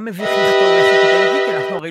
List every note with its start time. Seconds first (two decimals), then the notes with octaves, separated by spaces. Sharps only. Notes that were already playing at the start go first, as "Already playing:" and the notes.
0.20 G4 B4 D#5 E5